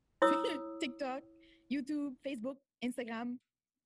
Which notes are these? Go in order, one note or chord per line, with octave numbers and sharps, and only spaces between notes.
E4 C#5 D#6 E6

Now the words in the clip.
TikTok, YouTube, Facebook, Instagram,